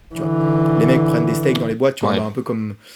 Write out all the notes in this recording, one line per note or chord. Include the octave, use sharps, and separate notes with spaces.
D3 E3